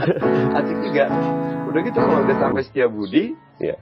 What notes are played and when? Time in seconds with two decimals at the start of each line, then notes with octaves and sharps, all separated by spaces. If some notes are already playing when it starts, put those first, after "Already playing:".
0.21 B2 A3 C#4 F#4
1.09 C#3 E3 B3
1.97 C#2 B2 F#3 A3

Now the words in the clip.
Asik juga. Udah gitu kalau udah sampai Setiabudi, Ya.